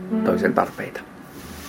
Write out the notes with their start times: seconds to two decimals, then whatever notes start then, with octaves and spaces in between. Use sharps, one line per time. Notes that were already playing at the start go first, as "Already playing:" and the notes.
Already playing: F#3
0.11 A3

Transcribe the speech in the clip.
toisen tarpeita.